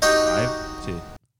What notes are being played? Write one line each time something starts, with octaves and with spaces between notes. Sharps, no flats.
D#4 F#4 G4 D#5 G5